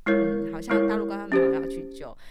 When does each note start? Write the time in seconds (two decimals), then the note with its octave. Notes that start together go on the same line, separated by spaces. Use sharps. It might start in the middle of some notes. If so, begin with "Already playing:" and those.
0.06 G#3 E4 A#4 C#5
0.69 G#3 E4 A#4 C#5
1.32 C#4 G4 C5